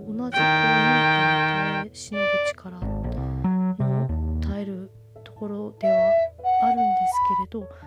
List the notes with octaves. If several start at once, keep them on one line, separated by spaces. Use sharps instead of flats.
D#3 G5
D5
G#1
A#1
C2
F#3
C3
D#2
E5
F#5
F#5
B5